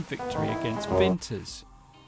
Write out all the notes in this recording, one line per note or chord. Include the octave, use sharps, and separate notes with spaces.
B3
D#3
E4
G#3
F#2